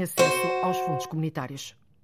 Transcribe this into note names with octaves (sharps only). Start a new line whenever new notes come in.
F#4 C5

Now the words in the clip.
acesso aos fundos comunitários.